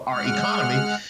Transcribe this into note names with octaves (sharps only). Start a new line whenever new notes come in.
G#3 F#5 F6